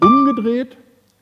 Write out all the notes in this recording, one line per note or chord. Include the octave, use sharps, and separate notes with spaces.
D6